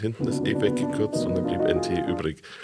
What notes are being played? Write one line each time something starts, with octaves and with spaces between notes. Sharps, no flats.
F#1 F2 D3 F#3 B3
D4
B3
D4
B3
D4
D4
F1 F2 D#3 F#3 B3 D#4
B3 D#4
D4 F4
D#4 F#4
F4 G#4
F4 G#4
F3 D4 F4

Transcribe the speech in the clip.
hinten das E weggekürzt und dann blieb NT übrig.